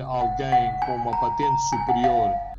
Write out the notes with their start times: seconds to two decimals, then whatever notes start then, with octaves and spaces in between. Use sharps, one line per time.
0.21 F#5
0.52 F#5
0.82 G#5
1.13 A#5
1.43 A#5
1.73 G#5
1.89 F#5
2.04 F5